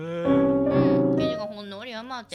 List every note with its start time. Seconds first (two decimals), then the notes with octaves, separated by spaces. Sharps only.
0.25 C2 C#4 C#5
0.66 D5
0.71 C3 D#3 F#3 C#4 C#5
1.18 D#5